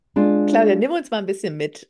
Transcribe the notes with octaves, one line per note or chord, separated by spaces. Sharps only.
G#3 D4 F4